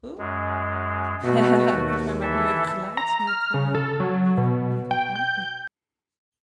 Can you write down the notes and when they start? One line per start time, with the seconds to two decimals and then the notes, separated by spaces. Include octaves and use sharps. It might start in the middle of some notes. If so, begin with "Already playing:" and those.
0.18 F#2 G#3
1.24 B2 A3 F#4
1.73 D#2
2.21 E3 A4 E5
2.97 A#5
3.27 F6
3.54 C#3
3.75 A4
4.00 F#3
4.37 B2
4.91 G5
5.15 G6